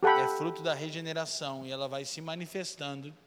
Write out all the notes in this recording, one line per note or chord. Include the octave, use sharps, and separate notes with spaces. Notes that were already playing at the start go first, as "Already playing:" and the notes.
G4 A4 F#5 G5 B5